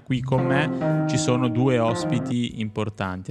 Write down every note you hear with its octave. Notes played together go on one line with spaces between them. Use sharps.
C3
F3
C3
D#3
F3
D#3
C3